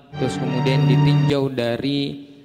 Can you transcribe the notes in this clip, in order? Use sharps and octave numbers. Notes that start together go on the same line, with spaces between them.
F#2 D3 G5
A#5
A#5